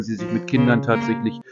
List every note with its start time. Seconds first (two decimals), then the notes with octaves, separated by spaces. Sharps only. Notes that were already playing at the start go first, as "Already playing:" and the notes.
0.19 F3
0.56 C#3
0.93 A#3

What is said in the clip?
sie sich mit Kindern tatsächlich